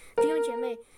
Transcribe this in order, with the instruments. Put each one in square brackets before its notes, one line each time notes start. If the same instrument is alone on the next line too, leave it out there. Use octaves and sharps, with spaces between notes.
[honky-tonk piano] A#4